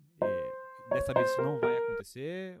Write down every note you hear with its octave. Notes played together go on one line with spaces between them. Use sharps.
C5
C#5
C5
A#4
A#4